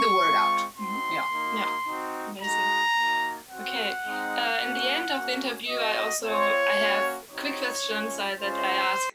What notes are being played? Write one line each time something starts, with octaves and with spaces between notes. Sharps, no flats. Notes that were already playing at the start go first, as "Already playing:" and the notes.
Already playing: C#6
G#3 C4 F4
C4 D#4 F#4 C6
A#3 D#4 F#4
C4 D#4 F#4
G#3 D#4 F#4 A#5
A#3 D#4 F#4
C4 F#4 F#5
G#3 C4 D#4
A#3 C#4 F#4
A#3 C#4 F#4
C4 F#4 D#5
C4 F4 C#5
A#3 C#4 F#4
C4 D#4 F#4 C#5
G#3 C#4 F4
G#3 C#4 F4 C5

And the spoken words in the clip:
the word out. Mhm. Yeah. Yeah, amazing. Okay, uh, in the end of the interview, I also I have quick questions uh, that I ask